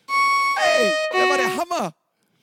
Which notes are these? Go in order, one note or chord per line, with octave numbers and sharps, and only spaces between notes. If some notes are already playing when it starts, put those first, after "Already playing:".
C#6
D#5
F#4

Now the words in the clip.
Hey, der war der Hammer.